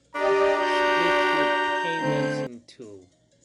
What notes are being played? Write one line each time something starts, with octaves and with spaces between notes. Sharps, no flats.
D4 G4 D5 D#5 A#5
F#4 G4 D5 A#5 G6
D3 A3 C4